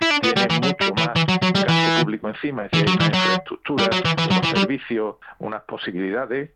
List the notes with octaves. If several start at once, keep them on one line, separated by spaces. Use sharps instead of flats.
E4
D4
B3
G3
E3
F#3
G3
E3
E3
F#3
F#3
G3
E3
E3
F#3
E3
F#3
G3
F#3
E3
E3
F#3
E3
G3